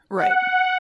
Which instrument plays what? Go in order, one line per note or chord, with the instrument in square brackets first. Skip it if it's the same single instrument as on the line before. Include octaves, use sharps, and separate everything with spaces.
[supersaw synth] F#5